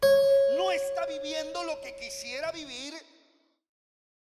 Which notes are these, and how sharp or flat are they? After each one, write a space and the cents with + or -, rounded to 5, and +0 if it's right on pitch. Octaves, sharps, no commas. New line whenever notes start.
C#5 -15